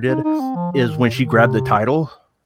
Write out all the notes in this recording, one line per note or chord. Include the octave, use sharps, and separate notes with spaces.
D#4
D#4
C4
F3
F3
D#3
A#2
C3
D#3
C3